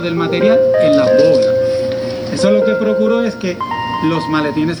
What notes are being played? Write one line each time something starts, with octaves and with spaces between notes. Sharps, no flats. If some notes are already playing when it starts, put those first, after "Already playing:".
Already playing: A#4
G4
A#4
C5
D#5
C5
C5
A#4
C5
A#4
C6
A#5
C6
A#5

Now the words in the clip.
del material en las bóvedas. Eso lo que procuró es que los maletines